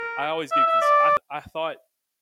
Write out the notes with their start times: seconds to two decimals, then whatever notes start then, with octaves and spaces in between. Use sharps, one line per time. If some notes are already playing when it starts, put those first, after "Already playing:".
Already playing: A#4
0.52 E5
0.67 E5
0.82 D5